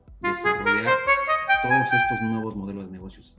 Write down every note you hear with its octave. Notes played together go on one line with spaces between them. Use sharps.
F4
G#4
A#4
C5
C#5
D#5
G5
G#5
G5